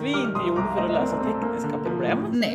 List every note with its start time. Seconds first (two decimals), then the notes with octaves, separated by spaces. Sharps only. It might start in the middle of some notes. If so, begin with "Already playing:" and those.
Already playing: D#3
0.14 G3 D6 F6
0.25 F6
0.35 C2 C6 D#6
0.56 C2 A#5 D6
0.70 F5
0.77 A3 C5 D#5
0.89 D#5
0.93 A#4 D5
0.99 C4
1.10 A4
1.20 C4
1.27 A4
1.42 A#3 A4
1.64 D3
1.85 F3
2.07 A2